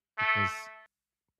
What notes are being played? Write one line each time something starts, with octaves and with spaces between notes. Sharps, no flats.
A3